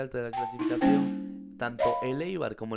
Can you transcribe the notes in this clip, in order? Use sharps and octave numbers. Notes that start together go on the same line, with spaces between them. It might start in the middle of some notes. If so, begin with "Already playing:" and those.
G5 A5
D#4 E4
G3 A#3 C#4 C5 G5
C#5 D#5 F5 B5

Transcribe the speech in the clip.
alta de la clasificación. Tanto el Eibar como